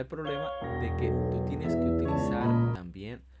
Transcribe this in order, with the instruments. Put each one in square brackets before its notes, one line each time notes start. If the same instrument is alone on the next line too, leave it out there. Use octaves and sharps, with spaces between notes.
[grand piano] C#5 F5 G7
E1 A#6
[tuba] B1
[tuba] E2 [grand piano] E5
[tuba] C#2 [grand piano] C#5 D5 A5
[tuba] A#2 [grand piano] A#4 D#5 B5